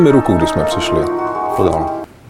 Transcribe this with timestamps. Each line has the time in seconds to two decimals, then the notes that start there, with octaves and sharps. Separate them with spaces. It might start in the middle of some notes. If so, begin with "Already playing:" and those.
Already playing: C#4 A4
0.10 D#4
0.24 E5
0.41 D#4
0.57 A#3
0.71 F3
0.88 F3
1.02 F#4
1.18 F#4
1.35 G#3
1.50 G4
1.65 E4
1.81 G4